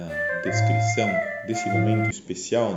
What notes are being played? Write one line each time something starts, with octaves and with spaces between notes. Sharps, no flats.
D5
C5
A2 F5
E5
D5
F5
A2 F5
F5